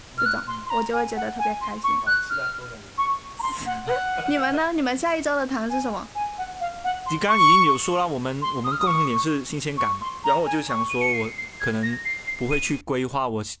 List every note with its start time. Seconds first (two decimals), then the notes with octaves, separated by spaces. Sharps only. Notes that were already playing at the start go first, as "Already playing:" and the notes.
0.17 F6
0.25 F#6
0.47 C6
0.66 C6
0.70 A#5
0.93 G#5
1.15 F#5
1.39 G#5
1.61 C6
1.83 C#6
2.06 F#6
2.29 F6
2.97 C#6
3.39 A#5
3.42 C6
3.65 F#5
3.87 F#5
5.69 G#5
6.15 G#5
6.37 F#5
6.60 F5
6.83 F#5
7.06 C6
7.28 C#6
8.41 C6
8.64 D#6
8.71 F6
8.79 D#6
8.86 C#6
9.77 C#6
10.01 C6
10.23 A#5
10.45 G#5
10.69 C#6
10.88 D#7
11.00 C#7
11.13 C7
11.37 C7
11.60 G#6
11.82 A#6
12.04 C7
12.26 C7
12.50 D#7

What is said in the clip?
这种我就会觉得特别开心。好，期待各位的留言。你们呢？你们下一周的谈是什么？你刚刚已经有说了，我们我们共同点是新鲜感嘛，然后我就想说，我可能不会去规划我